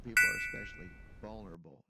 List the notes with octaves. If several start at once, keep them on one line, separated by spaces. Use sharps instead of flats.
F#6 B6 C#7 D7 E7